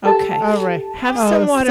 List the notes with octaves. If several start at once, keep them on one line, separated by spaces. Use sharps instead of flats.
G4 A4 A5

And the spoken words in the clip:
Okay. All right. Have Oh, some water.